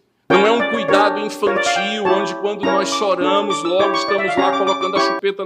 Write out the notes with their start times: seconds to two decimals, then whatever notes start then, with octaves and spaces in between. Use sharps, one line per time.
0.30 C#4 F4 A#4 C#5 G5
0.60 D5
0.74 C#5
0.88 D4 G4 A#4 C#5
1.46 F4 A#4 C#5
1.56 D5
1.66 F5
1.76 G5
2.05 E4 G4 C#5 A5
2.63 C#4 E4 A#4 C#5 A#5
2.92 D6
3.21 D4 A4 C#5
3.50 D6
3.65 E6
3.79 E4 G4 C#5 D6
3.94 C#6
4.08 D5
4.18 E5
4.28 F5
4.37 C#4 G4 C#5 A#5
4.53 D6
4.67 D6
4.81 D6
4.96 E4 G4 C#5 C#6